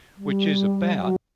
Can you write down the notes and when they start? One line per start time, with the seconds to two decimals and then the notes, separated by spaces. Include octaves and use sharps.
0.17 G3
0.96 F#3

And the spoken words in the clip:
which is about